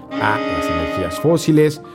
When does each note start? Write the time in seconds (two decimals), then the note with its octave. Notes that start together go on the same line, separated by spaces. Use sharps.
0.11 C#4 D4 G#4 D#5